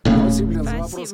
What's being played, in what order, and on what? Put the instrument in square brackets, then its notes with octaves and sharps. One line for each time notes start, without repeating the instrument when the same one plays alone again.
[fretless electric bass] D#1 A2 C#3